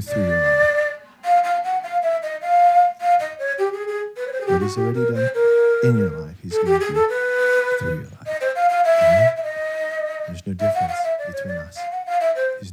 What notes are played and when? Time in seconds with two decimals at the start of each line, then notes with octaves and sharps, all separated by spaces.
0.08 D5
1.25 F5
1.44 F5
1.64 F#5
1.83 F5
2.03 E5
2.23 D#5
2.42 F5
3.01 F5
3.20 D#5
3.39 C#5
3.58 G4
3.73 G#4
3.88 G#4
4.17 B4
4.27 C#5
4.32 C5
4.41 G#4
4.46 G4
4.61 F#4
4.75 G4
4.95 A#4
5.15 C5
5.34 A#4
6.51 A4
6.66 G4
6.81 G#4
6.95 A4
7.09 B4
8.26 D#5
8.41 C5
8.56 F5
8.70 F5
8.85 E5
9.37 E5
9.43 D#5
10.60 E5
10.75 F#5
10.89 F5
11.04 E5
11.19 D5
11.33 C#5
11.48 D5
11.77 F5
11.92 F#5
12.06 F5
12.21 E5
12.36 C5